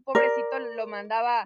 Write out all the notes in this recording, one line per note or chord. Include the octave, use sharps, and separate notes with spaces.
A#4 D5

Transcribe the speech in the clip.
pobrecito, lo mandaba.